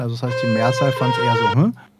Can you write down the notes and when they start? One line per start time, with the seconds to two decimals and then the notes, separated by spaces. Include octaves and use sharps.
0.28 C5
0.99 A#4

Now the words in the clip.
Also das heißt, die Mehrzahl fand es eher so, hm,